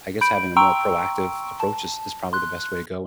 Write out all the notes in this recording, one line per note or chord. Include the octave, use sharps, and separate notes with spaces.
B5 G6 D7
G5 A#5 C6 C#6 E6 D7
A5
C6 F#6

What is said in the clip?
I guess having a more proactive approach is, is probably the best way to go